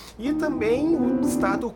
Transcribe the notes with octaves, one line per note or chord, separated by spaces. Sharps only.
D#2 D#4
E3
D#2
C#3
E3 B3
E3 C4
C#4
D#2 D4
E3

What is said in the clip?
e também o estado